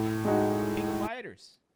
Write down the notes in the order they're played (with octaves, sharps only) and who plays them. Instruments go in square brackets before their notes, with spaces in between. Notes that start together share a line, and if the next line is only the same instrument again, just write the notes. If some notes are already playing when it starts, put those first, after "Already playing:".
Already playing: [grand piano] A2
G#3 D#4 F#4